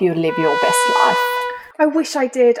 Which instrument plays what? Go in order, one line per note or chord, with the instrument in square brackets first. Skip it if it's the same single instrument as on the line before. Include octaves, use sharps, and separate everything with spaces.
[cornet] B4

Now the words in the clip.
you live your best life? I wish I did.